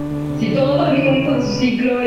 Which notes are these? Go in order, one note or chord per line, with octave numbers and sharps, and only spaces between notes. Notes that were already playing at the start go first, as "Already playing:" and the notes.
Already playing: D3 D4
D2
C3
D2
C#3
E3
D2 C#3 C#4
D2 C4
B2 B3
C#3